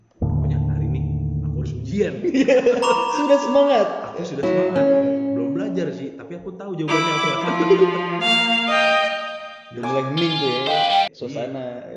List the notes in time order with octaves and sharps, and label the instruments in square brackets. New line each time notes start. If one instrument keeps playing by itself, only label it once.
[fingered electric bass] D#2 A2 D3
[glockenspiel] A#5 B5 C#6 D6 F7
[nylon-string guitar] F#3 E4
C#4
[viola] E4 D6
F3
A#3 F5
D#5 G5
[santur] G#5 D6
[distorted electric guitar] F4
[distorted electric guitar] B4 C5 [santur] D#5 [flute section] F5 G5
[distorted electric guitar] G3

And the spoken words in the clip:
pokoknya hari ini aku harus ujian. Sudah semangat. aku sudah semangat. Eh. belum belajar sih tapi aku tahu jawabannya apa. Udah mulai hening tuh ya suasana.